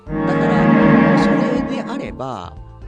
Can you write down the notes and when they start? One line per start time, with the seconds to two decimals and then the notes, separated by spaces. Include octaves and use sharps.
0.10 D#3 F3 G#3 A#3 C#4